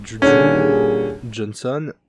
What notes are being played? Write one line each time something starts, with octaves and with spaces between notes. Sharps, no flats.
A#2 D3 G3 C#4 G#4